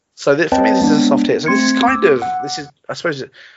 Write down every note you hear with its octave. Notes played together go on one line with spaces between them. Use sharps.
C4 B4 C#5 D#5 G5 A5
G#3 B3 D4
A3 C4 C6 G#6 C#7
D6 E6
F#5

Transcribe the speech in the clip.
So that, for me, this is a soft hit. So this is kind of this is I suppose